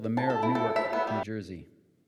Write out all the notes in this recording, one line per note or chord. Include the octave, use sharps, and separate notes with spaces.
A5
A4
E4
A4
E5
B3
G3